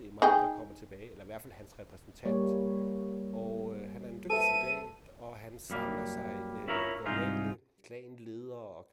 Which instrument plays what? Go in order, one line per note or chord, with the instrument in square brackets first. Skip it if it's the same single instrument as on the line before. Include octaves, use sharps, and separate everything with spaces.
[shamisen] D#4 G#4 G5
[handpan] G3 A#3 C#5
[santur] A4 [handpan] B4 C5 E5 [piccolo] D#7
[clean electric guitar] F#2 G3 A#3
C#4 E4 F4 A#4 C#5
C2 G#2 D#4 F4 G#4